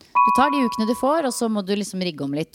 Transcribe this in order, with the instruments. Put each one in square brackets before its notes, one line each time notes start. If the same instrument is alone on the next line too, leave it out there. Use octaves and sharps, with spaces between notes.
[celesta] B5 C#6 D#7